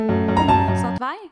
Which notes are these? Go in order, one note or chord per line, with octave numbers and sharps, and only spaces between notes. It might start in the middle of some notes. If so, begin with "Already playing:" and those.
Already playing: A3
F#2
F#2
A#5
F#2 A5
F#2